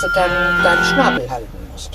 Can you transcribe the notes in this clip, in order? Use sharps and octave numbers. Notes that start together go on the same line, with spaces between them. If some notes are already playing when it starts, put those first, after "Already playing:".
Already playing: F6
F3
G4 F#6
B3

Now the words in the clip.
du dann deinen Schnabel halten musst.